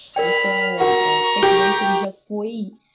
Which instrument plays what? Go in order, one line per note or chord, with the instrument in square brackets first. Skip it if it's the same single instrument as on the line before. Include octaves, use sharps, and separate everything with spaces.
[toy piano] A#4 D5 G5 [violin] B5 F6
[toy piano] F#4 A#4 F#5 [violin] A#5 C#6
[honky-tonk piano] G4